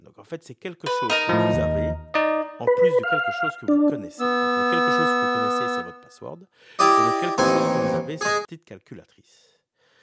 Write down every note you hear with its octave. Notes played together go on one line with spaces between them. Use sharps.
B4
D#4 A#4 A#5
A2 F3
D#2
D#4 D5 D#5
B4
F5
D4
B3 E6
E4 G4 D5 D#5
A1 D#2 C4 G#5
G#3 G#4